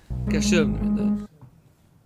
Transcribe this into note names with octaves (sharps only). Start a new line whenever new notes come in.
B1
G#3
G#3
G#1
G#3
G#3